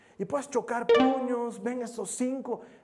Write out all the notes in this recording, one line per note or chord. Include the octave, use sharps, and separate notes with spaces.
A#4
D5
C4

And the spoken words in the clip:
y puedas chocar puños, ven esos 5?